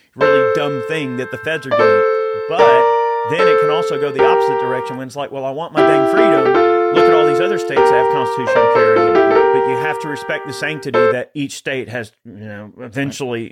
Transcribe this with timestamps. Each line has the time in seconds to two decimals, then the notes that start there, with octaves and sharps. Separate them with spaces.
0.21 A4 C5
1.71 D5
1.79 A4 C5
2.59 A#4 D5
3.39 A4 C5
4.19 G4 A#4
5.77 E4 G4
6.17 E4 G4
6.37 A4
6.45 G4
6.54 F4 A4
6.96 F4 A4
7.76 G4 A#4
8.47 C5
8.55 A#4 D5
8.75 A4 C5
8.96 F4 A4
9.08 A4
9.15 E4 G4
9.30 A4
9.35 G4 A#4
10.94 A4 C5